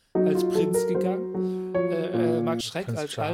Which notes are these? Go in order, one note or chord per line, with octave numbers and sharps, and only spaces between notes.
F#3 D#4
F4
F#3 A4
A#4
F#3 C5
F#3
F3 C#5
A#2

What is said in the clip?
als Prinz gegangen äh, äh, Max Schreck Prinz als Charm.